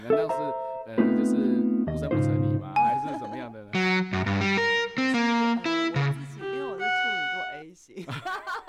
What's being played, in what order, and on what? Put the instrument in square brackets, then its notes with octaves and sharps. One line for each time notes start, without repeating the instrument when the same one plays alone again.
[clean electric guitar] A4 E5
C5 E5 A#5
A3 B3 C4 D#4 F4 B4
D#2 D#5
B1 G#2 C#3 D#4 F4 C5
[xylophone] G#5
[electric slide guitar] F#3
F#2
G2
G3
A#4
C4
A#3
E4
C#3
[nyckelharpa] G4
F#5